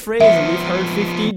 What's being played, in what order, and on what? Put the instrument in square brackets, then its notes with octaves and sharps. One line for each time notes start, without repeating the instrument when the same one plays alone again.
[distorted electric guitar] F3 B3 [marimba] E5